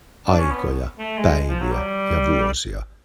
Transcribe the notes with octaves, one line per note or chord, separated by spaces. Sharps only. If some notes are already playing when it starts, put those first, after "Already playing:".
D4
C#4
B3
A3
G#3
F3
F#3
G3